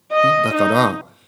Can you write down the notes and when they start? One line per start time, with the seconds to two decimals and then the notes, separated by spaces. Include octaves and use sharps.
0.12 D#5
0.54 D#4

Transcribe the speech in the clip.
ね、だから